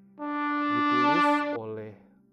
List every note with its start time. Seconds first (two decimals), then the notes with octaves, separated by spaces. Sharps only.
0.20 D4